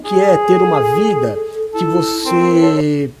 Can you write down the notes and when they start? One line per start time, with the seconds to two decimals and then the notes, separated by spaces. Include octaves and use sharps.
0.05 G#4
0.46 A4
1.74 E4 A4
2.26 C4 A#4
2.62 A4 C#5